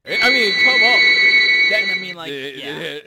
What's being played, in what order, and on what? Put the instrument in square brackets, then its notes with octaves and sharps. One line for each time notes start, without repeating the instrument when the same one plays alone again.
[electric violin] B6 C#7